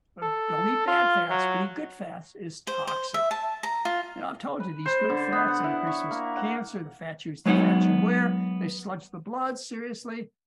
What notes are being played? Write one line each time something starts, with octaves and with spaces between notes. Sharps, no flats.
A4
F4
F#3
C5
C5
E5
A5
A#5
F4
B4
C5
D3
B3
F#5
E4
C#6
A#3
F#5
F#3 G#3 B3 D#4 F#5